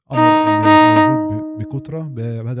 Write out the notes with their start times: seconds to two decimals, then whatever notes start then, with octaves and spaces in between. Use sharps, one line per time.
0.15 D#4
0.64 D#4